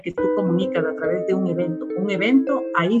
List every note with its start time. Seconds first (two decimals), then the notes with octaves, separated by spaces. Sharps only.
0.18 D#4 B4
0.47 C4
0.61 C5
0.76 A4
1.03 A4 D#5
1.32 C4
1.62 D#4
1.90 A4
2.19 E4
2.47 C5